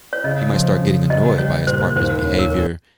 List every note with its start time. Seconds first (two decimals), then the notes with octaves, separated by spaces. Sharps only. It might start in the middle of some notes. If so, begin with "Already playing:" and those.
0.13 C#5
0.24 C#3 D#5
0.53 F3
0.82 C#3
1.10 G3 D#5
1.38 G3 C#5
1.67 A#2 C5
1.96 D#2 C5
2.25 C#4
2.39 A#4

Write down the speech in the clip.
He might start getting annoyed by his partner's behavior,